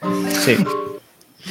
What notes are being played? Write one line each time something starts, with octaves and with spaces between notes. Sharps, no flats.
E3 F#3 D4 G4 C6
A#3 D4 D5
G4 G#4 D5 C6 C#6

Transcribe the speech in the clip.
Sí.